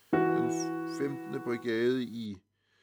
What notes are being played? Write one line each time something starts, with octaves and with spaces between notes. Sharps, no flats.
E3 F#4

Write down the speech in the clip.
den 15. brigade i